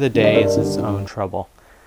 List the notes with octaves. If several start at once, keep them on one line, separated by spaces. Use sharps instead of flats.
D3 G3
D#5
G2 A#4 D5
D3 G3
G2